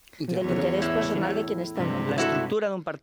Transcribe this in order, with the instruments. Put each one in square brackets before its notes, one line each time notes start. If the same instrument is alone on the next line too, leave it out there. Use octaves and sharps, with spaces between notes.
[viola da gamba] E2 C#5
[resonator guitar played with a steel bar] A2 E4
[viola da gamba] G2 C3 G#3
[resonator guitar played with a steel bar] E4 F#4 A4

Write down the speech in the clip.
del interés personal de quien está en Moncloa. La estructura de un partido.